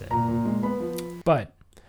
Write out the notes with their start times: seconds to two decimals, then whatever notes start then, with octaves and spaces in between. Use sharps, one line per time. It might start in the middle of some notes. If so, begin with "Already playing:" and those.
0.11 A#2 A#5
0.28 A#2
0.45 G#3
0.63 B3 B5
0.80 F3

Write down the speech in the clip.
in. But